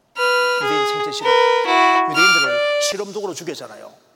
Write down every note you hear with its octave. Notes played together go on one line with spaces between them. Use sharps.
B4 F6
G#4
A#4 B4
E4 F#4
D6 F6
D5